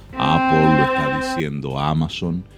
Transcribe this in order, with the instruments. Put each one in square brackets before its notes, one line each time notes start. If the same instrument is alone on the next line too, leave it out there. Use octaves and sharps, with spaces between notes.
[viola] C4